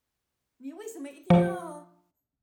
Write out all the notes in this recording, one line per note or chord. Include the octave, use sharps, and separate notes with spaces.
F3